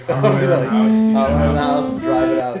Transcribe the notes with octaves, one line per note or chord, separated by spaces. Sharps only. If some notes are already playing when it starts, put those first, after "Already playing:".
C#3
A3
D#2
C4
E4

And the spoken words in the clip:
I'm gonna, hotwire a like, house. to get hotwire the house and drive it out.